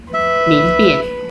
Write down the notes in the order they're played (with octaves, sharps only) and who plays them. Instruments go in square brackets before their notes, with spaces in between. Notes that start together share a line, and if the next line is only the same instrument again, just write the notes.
[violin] B4 [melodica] E5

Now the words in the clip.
明辨、